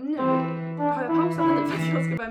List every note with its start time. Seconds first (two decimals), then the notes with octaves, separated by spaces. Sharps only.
0.18 E3 C4
0.79 D4
1.09 E3 E4
1.39 D3 E4
1.70 E3